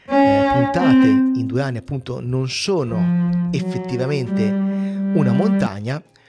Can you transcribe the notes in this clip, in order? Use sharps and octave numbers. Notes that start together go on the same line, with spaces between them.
C#4
C4
F3
F#3
G3
G3